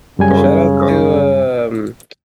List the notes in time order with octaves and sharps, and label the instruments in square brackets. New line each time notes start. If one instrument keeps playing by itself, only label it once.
[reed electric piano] F#2 G3 G#5 [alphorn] C#3